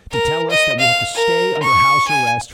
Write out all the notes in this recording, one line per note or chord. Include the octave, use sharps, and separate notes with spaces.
A#4
D#5
F5
A#4
C#6
G#5